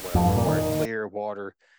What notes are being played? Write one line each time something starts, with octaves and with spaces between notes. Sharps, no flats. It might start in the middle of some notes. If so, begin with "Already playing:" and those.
F2
G2
A#2
D#3